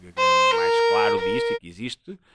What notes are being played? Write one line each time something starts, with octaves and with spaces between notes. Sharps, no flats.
C5
A#4
A#4